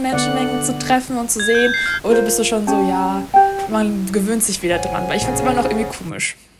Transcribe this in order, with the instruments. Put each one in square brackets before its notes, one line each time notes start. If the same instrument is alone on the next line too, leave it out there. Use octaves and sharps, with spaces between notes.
[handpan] D3 B3 D5 F#5
[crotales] G#6
G6
C7
F6
[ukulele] F4 A#4 C5
C#4 G4 A5
G4 G5
E4
[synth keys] G#1 [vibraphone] C5 C#5 F#5 [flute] G#5
[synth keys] A1 A#2 C7 [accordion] C#3